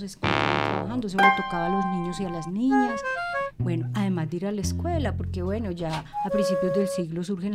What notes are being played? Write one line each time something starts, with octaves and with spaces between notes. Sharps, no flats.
A1 D2 D7
G5 C6
G#4
C#5
C5
F5
C#5
B2
F2
F1
G#5
C#5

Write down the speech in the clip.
se encontraban trabajando, eso le tocaba a los niños y a las niñas. Bueno, además de ir a la escuela, porque bueno, ya a principios del siglo surgen